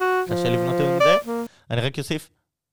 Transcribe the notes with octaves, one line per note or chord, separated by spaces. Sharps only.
F#4
F3
D5
A#3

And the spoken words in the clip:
קשה לבנות עם זה. אני רק אוסיף,